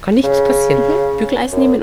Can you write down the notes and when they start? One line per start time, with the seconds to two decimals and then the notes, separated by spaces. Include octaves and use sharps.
0.24 C#3
1.53 F#2